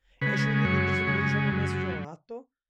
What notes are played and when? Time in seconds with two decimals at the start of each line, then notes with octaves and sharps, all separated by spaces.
0.21 C#3 G#3 B4
0.64 F#2 C#5
1.07 C#3 G#3
1.51 F#2